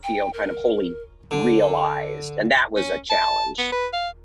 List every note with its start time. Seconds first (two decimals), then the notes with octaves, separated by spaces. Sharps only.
0.04 G5
0.33 A#4
1.31 D3
2.76 C#4
3.10 A5
3.58 B3
3.72 B4
3.93 F5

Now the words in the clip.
feel kind of wholly realized. And that was a challenge